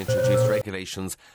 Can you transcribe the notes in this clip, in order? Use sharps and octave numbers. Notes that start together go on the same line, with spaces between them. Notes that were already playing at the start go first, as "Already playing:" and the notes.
A#2 C5
C#5
B2 C5
A#4
A#2
A4